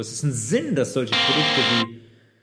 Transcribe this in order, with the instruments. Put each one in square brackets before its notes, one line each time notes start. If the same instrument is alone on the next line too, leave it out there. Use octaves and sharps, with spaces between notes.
[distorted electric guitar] A#3 C4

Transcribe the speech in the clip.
Es ist ein Sinn, dass solche Produkte wie,